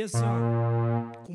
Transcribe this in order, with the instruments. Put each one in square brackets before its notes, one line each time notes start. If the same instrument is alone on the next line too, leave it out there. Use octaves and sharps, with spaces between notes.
[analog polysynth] A#2